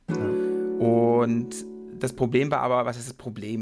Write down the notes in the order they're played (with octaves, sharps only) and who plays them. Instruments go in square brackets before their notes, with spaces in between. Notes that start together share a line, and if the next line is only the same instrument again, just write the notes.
[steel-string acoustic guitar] F#3 A3 D4 E4 F#4 B4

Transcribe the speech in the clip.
Ja. Und das Problem war aber, was ist das Problem?